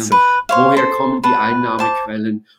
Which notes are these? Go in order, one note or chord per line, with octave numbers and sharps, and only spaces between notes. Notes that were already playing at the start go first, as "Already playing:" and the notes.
B4
C5 C#5 F5
A4 C5
B4 A5
C5 A5 D6